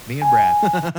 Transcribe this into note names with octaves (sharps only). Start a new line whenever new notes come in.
G#5